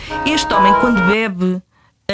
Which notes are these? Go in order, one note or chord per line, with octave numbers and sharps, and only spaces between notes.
C#3 D#4
D#4
E3 G#3 E4
A#4
C#3 A#4